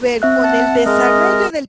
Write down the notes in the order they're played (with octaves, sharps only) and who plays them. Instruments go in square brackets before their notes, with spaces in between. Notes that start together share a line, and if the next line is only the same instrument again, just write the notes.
[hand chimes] C4 E5 F#6
[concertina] F#5 A5
G#3 A#4 D#5